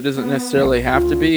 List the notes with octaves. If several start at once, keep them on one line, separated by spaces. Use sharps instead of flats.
B3
A#1
D2 F4